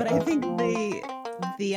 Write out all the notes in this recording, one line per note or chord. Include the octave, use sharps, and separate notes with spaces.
E3 A#3
G#3
A#3
G#3
F3 C4
F4
F4
E4
C#4
C4
A#3
C4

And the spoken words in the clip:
but i think the the